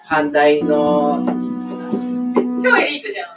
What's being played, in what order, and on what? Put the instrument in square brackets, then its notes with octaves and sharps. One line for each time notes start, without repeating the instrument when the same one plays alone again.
[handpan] D4
[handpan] F3 D#4 F4 [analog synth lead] B3
[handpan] F#3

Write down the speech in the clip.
反対の超エリートじゃん。